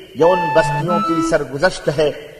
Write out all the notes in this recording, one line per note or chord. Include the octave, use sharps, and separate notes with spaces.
A5
D3
G#3 E6
E4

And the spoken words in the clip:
یہ ان بستیوں کی سرگزشت ہے